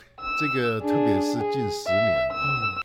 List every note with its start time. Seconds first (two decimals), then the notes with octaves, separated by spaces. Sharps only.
0.21 E6
0.81 D4 G#4
1.37 G#4
1.86 E5
2.32 E6